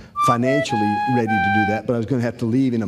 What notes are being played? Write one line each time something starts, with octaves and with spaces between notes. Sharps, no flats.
D6
E5
G#5
G5